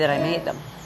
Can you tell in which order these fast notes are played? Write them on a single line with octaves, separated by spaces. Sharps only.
F5 C#5 D#5 E4 F#4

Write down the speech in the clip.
that I made them.